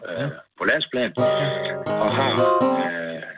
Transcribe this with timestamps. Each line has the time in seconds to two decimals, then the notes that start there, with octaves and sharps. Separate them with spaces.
1.17 F#2 C#3 G3 G4 A#4 D#5
1.86 D#3 G#3
2.09 A2 E3 F#3 A#3
2.37 F4 F#4 C5 D#5
2.60 D3 G3 C4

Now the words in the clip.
ja. på landsplan. Ja. Og har øh,